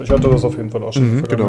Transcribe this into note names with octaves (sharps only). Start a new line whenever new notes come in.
B3
D#3
C#3
D#4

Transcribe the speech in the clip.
Ich hatte das auf jeden Fall auch schon mhm, genau.